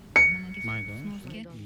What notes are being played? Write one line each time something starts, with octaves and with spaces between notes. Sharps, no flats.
C#7